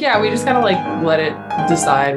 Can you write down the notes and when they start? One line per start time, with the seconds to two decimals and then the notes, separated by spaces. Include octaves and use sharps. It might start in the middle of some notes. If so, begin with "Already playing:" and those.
0.12 G#2 D#3 B3 G#5
0.49 G5
0.62 G5
0.73 G#5
0.85 G#1 G#2 G3
1.50 G#5
1.58 D#2 D3 G#3 G5
1.71 F5
1.83 G5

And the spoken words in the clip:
yeah, we just kind of like let it decide.